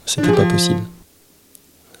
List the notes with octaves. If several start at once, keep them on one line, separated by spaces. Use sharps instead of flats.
D4
F3
G#4
G4
F3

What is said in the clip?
C'était pas possible.